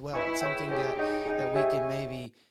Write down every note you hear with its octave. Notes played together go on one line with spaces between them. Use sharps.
E4 B4 D#5 G#5 C#6
G#4 C#5 G5
G4 G#4 C#5 G5
D#4 G#4 D#5 G5
G#4 D#5 G5
G4 C#5 E5 G#5